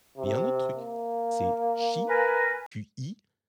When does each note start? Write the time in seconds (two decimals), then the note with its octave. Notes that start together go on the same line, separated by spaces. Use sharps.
0.18 C3
0.77 A#3
2.07 A#4 B4 G#5